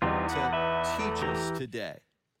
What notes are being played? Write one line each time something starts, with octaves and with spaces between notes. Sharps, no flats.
E2 G#2 B2 G3 C4 D#4 F4
B4 F#5
B3 D#4 B4 E5
A3
E3 G4 A#5